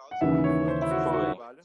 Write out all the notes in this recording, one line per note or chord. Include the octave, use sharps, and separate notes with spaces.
F#5
D#2 C#3 E3 E5
C#5
C5
E4
F#4
F#4